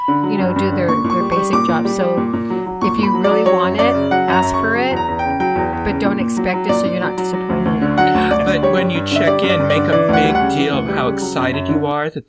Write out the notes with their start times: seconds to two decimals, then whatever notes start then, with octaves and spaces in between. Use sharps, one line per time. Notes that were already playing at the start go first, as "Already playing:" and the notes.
Already playing: B5
0.08 D3
0.23 F#3
0.40 G2
0.56 G2
0.72 D3
0.89 A#2 C#6
1.04 A#2
1.10 C#6
1.20 G3
1.32 G3 C#6
1.53 A#2 D6
1.68 A#2
1.85 G3
2.01 G3
2.17 A#2
2.33 A#2
2.50 F#3
2.66 F#3
2.82 A#2 C#6
2.99 A#2 B5
3.14 F#3
3.24 D5
3.31 F#3
3.46 F#3 C#5
3.63 F#2
3.78 F#2 D5
3.94 C#3
4.11 F#3 F#5
4.28 F#2 A#5
4.43 F#2
4.54 C#3 C#6
4.75 F#3
4.91 E2
4.96 A#5
5.08 E2
5.19 G5
5.24 C#3
5.40 F#3 G5
5.56 E2
5.73 E2
5.88 C#3
6.05 A#2
6.20 A#2
6.37 F#3
6.54 F#3
6.69 A#2 D5
6.86 A#2
7.01 F#3
7.18 F#3
7.33 F#3
7.49 D2
7.65 D2
7.81 D3
7.98 F#3 F#5
8.14 D2
8.31 D2 D5
8.47 D3
8.63 G3 C#5
8.78 G2
8.95 G2
9.11 D3 E5
9.27 G3 D5
9.43 G2
9.49 D5
9.60 G2
9.70 D5
9.76 D3
9.92 E3 D5
10.09 D2 F#5
10.24 G3
10.35 C#3 F#5
10.57 E3
10.73 D2
10.88 G3
11.05 C#3
11.22 F#3
11.37 F#2
11.53 F#2
11.69 D3